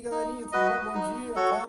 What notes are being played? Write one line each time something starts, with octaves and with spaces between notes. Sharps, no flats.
D#4
F#4 B4 D#5
D#4
F#4 A4 C#5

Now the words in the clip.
galerinha, tudo bom? Bom dia, pá,